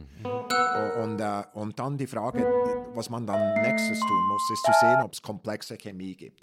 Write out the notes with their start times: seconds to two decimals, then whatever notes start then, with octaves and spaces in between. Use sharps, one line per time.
0.25 B3
0.50 B3 F#5 E6 F#6
0.75 A#4
2.35 B3
3.33 E5
3.56 A3 C7
4.02 C6
4.65 E5 G#5 A5 F6